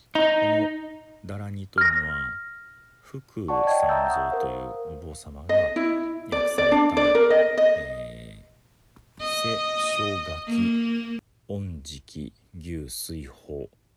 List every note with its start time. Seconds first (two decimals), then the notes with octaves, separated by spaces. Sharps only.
0.15 D#4
1.78 F6 A#6
3.48 D5 F#5 A5 C#6
3.67 C#5 D#5 G5 A5 G#6
3.88 E5 A#5 D#6 E6 G6 A6
4.07 F#5 C#6 D#6
4.31 A#4 C5 F5
5.49 D#5
5.76 E4
6.32 D5
6.58 D5
6.72 D4
6.97 D5
7.15 A#4
7.30 D#5
7.58 D#5
9.20 D#5
10.47 A#3